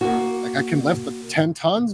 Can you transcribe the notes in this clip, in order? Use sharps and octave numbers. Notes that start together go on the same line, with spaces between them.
A#3 F#4